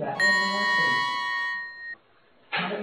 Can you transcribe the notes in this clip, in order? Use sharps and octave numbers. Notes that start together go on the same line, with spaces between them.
B5 C#6 A#6